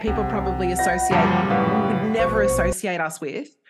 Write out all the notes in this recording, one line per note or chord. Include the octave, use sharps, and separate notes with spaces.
C2 C3 F#5
F4 C#5 E5 A#6
F#2 A#2 C#3 F3 G3 G4 A5 B5
F#2 A2 B4 F5
A#1 B2 C5 C#6